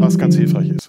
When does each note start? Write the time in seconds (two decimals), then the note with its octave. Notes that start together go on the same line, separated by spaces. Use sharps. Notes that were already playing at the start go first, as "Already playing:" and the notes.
Already playing: E3 F3 G3
0.22 D3 F3